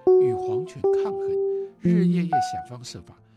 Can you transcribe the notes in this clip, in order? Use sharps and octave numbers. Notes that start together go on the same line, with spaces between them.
F#4
G4
F3
F#5